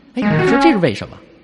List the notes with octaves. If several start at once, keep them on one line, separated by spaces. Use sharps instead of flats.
G#3
D#3
F#4
C#4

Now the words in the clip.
哎，你说这是为什么？